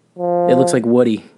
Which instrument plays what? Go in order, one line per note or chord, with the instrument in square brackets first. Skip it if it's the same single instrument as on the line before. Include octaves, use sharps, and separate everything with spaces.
[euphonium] F3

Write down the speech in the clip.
it looks like Woody.